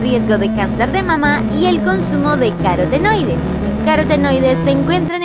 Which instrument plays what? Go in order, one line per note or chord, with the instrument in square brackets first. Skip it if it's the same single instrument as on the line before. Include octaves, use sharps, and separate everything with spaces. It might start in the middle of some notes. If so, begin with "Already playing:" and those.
Already playing: [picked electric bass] C#2 B2 A3
C#2 B2
C2 B2 G#3
A3
G#3
A3
G#3
C2 F#3
B2 F3
F#3
F3
D2 C3 E3
E3
D#3
D#3
D#3
F3
D2 C3 E3
F#3
G#3
A3
E2 C#3 G3
F#3
F3
E3
E2 C#3